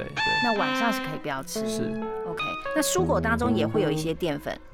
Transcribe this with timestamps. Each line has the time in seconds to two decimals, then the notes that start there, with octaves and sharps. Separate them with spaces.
0.16 A5
0.58 C4
1.56 A3
2.02 A4
2.40 D#6
2.66 C#5
2.98 E2
3.44 A2
3.74 D#3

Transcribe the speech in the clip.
对对。那晚上是可以不要吃。是。OK，那蔬果当中也会有一些淀粉。